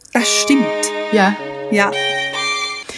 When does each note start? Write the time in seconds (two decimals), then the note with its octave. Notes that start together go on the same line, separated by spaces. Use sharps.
0.20 G#3 D6
0.52 D#4
1.39 C#3
1.92 G5 A#6
2.33 D6 C7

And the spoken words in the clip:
Das stimmt. Ja. Ja,